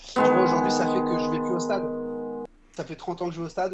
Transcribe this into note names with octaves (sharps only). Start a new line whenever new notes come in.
D#3 G#3 B3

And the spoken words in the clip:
tu vois, aujourd'hui, ça fait que je vais plus au stade. Ça fait 30 ans que je vais au stade.